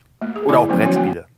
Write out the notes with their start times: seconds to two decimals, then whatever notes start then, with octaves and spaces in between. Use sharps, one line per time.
0.22 A3 A#3
0.36 G#4
0.49 D3 E4 D5 G#5 D6
0.69 F3 F#3 A3 B3 C#4
0.84 C#4 F#4 C#5 G#5
0.96 A#3 G5 G#5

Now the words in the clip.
oder auch Brettspiele.